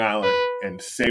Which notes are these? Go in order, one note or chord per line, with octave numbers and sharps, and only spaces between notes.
B4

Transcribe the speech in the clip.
Island and say